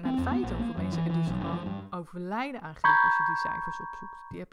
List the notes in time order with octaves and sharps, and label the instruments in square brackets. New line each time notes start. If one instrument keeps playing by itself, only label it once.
[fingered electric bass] C4
F2
B3
A#1
A#3
F#2
E3
E3
B1
F#1
F3
G2
[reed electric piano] A#5 B5 C#6 G6 G#6